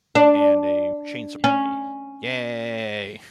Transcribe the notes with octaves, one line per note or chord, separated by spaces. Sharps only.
D4
C#4